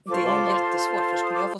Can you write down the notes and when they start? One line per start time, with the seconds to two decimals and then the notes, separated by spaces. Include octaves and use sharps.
0.07 F4 A4 C5 D6
0.17 C#6
0.26 C6 D6
1.25 D#6
1.34 D6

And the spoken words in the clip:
För det är vardagen. ju jättesvårt. För skulle jag få